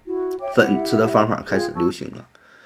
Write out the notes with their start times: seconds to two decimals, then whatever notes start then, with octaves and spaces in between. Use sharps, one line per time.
0.07 E4 F#4
0.40 C#5 E5 G5 D6
0.55 E4 G4 E5 F#5
1.25 C#6
1.49 F4 G#4 G5 G#6
1.75 A5 C#6 E6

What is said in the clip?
粉吃的方法开始流行了。